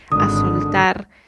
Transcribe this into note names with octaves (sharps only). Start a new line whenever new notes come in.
G#1 D3 D#6